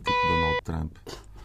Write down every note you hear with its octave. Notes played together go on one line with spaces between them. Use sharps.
B4